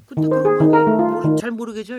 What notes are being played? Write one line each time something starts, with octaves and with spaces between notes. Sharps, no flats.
D#3
C5
G#4
D#3
A#4
A3
F4
D#3